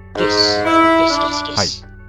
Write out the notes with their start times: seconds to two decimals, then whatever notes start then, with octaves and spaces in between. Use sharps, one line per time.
0.17 G#2
0.65 E4
1.09 D4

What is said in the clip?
夏至、夏至、夏至、夏至。